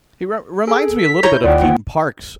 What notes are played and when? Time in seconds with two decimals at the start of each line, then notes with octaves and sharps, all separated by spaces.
0.67 G#4 A4
0.99 B6
1.23 E4 C#5 A#5 G6
1.44 D#2 F4 D5 F#5 G5
1.62 G1 D#3 A#3 C5 F#5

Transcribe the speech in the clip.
He re- reminds me a little bit of Keaton Parks.